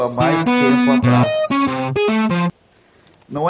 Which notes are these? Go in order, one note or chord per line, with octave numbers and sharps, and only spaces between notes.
E3
B3
B3
B2
D#5
C#4
C3
G#4
A3
F3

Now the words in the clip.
há mais tempo atrás. Não